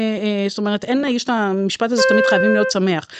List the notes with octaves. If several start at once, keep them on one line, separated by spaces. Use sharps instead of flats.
C5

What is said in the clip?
זאת אומרת, אין, יש את המשפט הזה שתמיד חייבים להיות שמח.